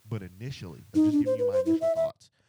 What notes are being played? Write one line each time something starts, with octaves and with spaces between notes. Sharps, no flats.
D#4
D4
C5
B4
C5
E4
E5
E5